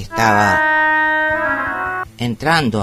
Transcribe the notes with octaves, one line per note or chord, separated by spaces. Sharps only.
E4
D#4
D#4
E4
C#4
C4
F#4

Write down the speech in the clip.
estaba entrando